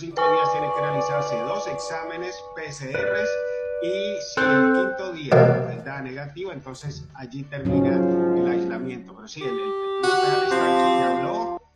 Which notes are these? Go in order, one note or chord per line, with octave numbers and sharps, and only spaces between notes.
B4 D5 G#5 C#6
B4 D5
C4 A4 F#6 G6
B2 A#3
G#2 F3 F#3 C#4
G4
F#4
F3 C4